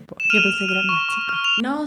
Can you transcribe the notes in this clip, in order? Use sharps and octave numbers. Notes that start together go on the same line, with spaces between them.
E7
F6 D#7 F7
F6
F6
C#6
C#6
F6
F7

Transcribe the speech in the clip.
po. Yo pensé que eran más chicos. No,